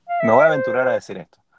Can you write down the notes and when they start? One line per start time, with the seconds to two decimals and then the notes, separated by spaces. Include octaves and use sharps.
0.09 F5
0.20 E5
0.49 C5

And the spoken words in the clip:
me voy a aventurar a decir esto,